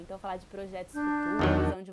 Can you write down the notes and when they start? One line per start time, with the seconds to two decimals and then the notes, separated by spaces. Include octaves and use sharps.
0.94 D4 G6
1.39 E2 D#3 F#3